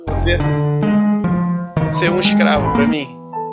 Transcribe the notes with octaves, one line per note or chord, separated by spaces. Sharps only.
F1
D3
G#3
F3
D#3
G3
G#3
A1
A#3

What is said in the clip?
você ser um escravo para mim.